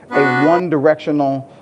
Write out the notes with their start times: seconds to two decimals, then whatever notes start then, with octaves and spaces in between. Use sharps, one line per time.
0.11 B3 D4 F#4 B4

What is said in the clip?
a one directional